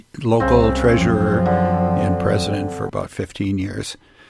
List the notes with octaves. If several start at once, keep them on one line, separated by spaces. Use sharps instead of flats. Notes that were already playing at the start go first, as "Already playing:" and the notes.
C2 C#3 C4
F#2 F3
D3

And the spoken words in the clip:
local treasurer and president for about 15 years.